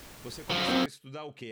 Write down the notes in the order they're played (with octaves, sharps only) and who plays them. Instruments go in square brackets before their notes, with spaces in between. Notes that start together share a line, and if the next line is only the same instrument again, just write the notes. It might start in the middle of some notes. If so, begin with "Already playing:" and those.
[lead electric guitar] F#2 F3
[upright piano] C4